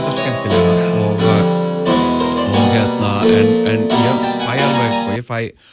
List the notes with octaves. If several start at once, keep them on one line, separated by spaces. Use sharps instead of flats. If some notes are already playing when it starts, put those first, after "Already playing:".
Already playing: C3 E3 G#3
C#5 D#5
A2 F3 G#3
F2 D3 G3
E2 B2 G#3 C5 D5
A#4 C5
C5 D5
B2 G3 A#3 F#5 G#5
A#2 F3 A3
B2 G3 A#3 E5 F#5
F5 G5
G5 A5
F#5 G#5
A#2 G3 A#3 F#5 G#5
G#5 A#5
G#5 A#5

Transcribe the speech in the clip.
þetta skemmtilega og, uh, og hérna, en, en ég fæ alveg, sko, ég fæ